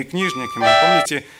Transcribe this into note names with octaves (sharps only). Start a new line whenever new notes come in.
D6
D5 E5 G5